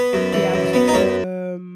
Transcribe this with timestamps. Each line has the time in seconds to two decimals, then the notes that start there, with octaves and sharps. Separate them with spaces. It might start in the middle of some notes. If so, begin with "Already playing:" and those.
Already playing: B3
0.13 F#2
0.33 E3
0.54 F#2
0.73 B3
0.88 D#4
0.94 F#2 C#4